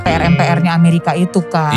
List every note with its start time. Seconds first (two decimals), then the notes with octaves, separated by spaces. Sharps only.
0.06 G2
0.15 E2
0.24 C#3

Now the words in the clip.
DPR MPR-nya Amerika itu kan.